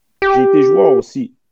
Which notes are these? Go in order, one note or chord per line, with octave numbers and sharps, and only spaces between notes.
G4